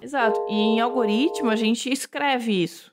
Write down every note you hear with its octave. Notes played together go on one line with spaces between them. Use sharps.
G#4 A#4 D#5 F5 A5 C6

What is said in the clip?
Exato. E em algoritmo a gente escreve isso.